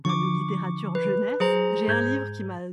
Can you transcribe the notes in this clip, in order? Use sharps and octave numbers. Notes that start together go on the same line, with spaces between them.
D3 F3 C#6 D6
B4
F#3 G#4 C5 A#5
G#2 G6 G#6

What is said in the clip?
tas de littérature jeunesse. J'ai un livre qui m'a